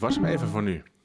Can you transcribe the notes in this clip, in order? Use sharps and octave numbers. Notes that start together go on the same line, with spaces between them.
C#4
D4
E3